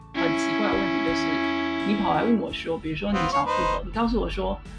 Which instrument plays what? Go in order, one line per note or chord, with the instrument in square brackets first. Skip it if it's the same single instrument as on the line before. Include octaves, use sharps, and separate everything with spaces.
[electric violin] C#4 E4
[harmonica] B3 C4 F4
C#5 F5
D#4 B4 C5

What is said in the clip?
很奇怪的问题就是，你跑来问我说，比如说你们想要复合，你告诉我说，